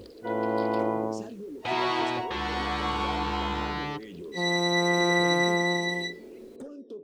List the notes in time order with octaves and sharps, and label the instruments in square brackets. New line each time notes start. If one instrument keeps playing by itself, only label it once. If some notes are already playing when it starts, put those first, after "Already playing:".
[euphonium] A2 [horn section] C#4 F4 B4
[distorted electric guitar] B2 [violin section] E4 F#4 A#5
[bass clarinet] C#2 [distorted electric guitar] D3 [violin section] F#5 C#6
[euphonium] F3 [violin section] B6